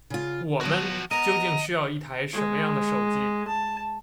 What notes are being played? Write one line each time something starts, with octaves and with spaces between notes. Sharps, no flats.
C#3 F4
F3 F#3 B3 F#4 A5
B3 D#5 A#5
G#3
A5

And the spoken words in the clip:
我们究竟需要一台什么样的手机？